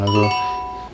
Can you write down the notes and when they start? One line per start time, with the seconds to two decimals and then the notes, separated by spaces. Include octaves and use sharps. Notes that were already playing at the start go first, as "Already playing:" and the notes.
0.07 B5
0.15 G4
0.23 F#5
0.31 B5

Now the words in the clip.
Also